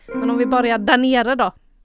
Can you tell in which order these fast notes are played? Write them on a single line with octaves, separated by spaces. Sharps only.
A#4 C5 C4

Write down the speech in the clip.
Men om vi börjar där nere då.